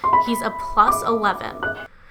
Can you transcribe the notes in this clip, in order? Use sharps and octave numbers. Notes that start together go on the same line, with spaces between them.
C6
B5
D6
F#6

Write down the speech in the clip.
He's a plus 11.